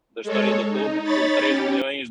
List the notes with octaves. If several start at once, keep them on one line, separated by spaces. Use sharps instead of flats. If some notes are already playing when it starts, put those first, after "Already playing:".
G#3 A4 C#5
D#4
D#4 C#5 B5 A6
C#4 G4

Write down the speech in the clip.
da história do clube por 3 milhões